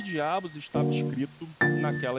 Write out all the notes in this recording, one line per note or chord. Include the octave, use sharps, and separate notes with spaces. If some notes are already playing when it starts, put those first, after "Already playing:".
Already playing: A#6
D3 F#3 A#3
D3 F3 A#3 A6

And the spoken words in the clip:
diabos estava escrito naquela